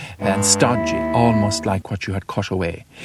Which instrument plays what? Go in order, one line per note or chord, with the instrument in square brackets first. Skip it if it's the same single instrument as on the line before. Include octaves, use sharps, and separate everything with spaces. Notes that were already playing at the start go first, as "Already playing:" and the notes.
[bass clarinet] G2 [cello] G#3
[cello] D#2 [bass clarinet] E4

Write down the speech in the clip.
and stodgy, almost like what you had cut away.